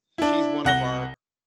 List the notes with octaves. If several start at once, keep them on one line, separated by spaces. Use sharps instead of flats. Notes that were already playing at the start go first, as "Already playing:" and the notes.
D4 E4
C2 F#5 A#6 G7